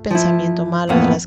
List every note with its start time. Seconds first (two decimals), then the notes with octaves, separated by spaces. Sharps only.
0.11 F3 E4
0.89 F2 A2 A#3 B3